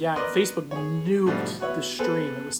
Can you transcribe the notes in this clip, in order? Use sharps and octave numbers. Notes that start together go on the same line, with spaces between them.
A#4 B4 D5 D#5 C6
G#4 C#5
G#2 B2 D3 F3 G3 A3
F#4 B4 C#5 E5
B3 G#4 A4 B4 C5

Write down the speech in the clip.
Yeah, Facebook nuked the stream. It was